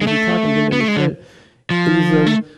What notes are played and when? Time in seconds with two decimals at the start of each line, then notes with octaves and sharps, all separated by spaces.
0.01 G#3
0.07 A3
0.72 B3
0.80 A3
0.88 G#3
0.97 D3
1.70 F3
2.26 A3